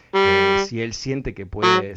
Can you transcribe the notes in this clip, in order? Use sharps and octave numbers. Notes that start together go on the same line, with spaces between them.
G3
F#3